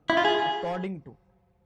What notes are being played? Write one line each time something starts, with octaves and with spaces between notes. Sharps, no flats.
E4
F4
G#4